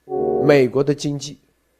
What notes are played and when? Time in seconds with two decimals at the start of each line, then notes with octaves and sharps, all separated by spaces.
0.09 C#3 F#4
0.15 D#2